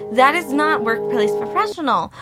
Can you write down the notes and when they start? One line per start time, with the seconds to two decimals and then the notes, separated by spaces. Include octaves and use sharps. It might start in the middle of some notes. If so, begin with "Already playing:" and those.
Already playing: G#2 D#3
0.36 C#3
0.43 D#3
0.50 C#3
0.58 D#3
0.65 C#3
0.72 D#3
0.80 C#3
0.87 D#3
0.94 C#3
1.00 D#3
1.07 C#3
1.15 D#3
1.23 C#3
1.30 D#3
1.36 C#3